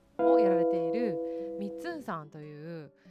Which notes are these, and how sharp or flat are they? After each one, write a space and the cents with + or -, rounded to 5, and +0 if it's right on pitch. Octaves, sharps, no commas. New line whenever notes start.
E4 +10 B4 +10 F5 +0